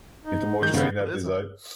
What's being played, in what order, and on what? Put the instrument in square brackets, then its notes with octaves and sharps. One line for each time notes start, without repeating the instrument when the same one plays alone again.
[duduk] D#4
[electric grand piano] D#3 G6 [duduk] G#3
[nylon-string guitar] C#3 [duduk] B3